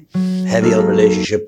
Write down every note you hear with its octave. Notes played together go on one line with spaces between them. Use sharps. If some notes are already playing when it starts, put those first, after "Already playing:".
F#3
A#3 D#4 F#4 A4